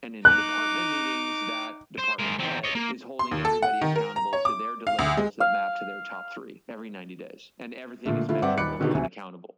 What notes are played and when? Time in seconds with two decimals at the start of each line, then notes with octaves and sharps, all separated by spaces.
0.25 D#4 D6 F#6
1.98 C5
2.19 G#3 A#4
2.39 E2 C4
2.64 C#5 D#5
2.75 A#3
3.19 C6
3.31 D#2
3.45 A4
3.62 F#5
3.81 D#3
3.96 A#4
4.16 A#5
4.33 C#5
4.45 D6
4.87 F5
4.99 D2
5.17 G#3
5.40 F5
8.06 A#2 D3 A3
8.29 D3 A3 E4 F4
8.42 G2 C4 D5 E5 F#5 D6
8.57 D#1 D#3 B5 D6 F#6 C#7
8.80 B2 D3 D#3 D#4 F#4 G4
8.94 D2 C3 G#5